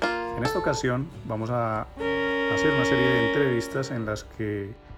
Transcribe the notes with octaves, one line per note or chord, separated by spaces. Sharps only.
A#3 F4
A4
C#4 A#4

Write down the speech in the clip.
En esta ocasión vamos a hacer una serie de entrevistas en las que